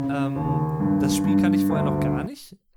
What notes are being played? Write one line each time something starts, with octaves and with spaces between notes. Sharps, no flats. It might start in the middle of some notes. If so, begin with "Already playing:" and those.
Already playing: C#3
D#2
G2
G2
D2